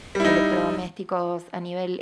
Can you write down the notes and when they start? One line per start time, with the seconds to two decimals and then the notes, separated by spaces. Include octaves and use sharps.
0.15 G3
0.20 E4
0.25 D#4